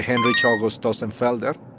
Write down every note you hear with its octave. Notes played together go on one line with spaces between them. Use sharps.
C6
D6
A#6